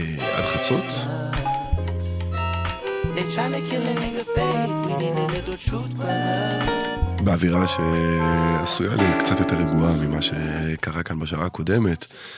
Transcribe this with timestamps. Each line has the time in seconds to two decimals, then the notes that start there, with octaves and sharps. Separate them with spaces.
0.19 C4 G4 C#5 E5
1.45 G#5
2.32 E5 A#5
2.81 G4 B4
3.12 G#4
3.75 A#3
4.28 A#4
4.40 F#4
4.53 A#3
4.68 D#4
4.89 C#3
5.01 E3
5.14 D#3
6.09 A#1 D5 F#5
6.67 A#4
7.54 C#4 C5
8.20 F4 A4
8.98 C#4 D4 E4 G4 A4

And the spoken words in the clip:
עד חצות. באווירה שעשויה להיות קצת יותר רגועה ממה שקרה כאן בשעה הקודמת,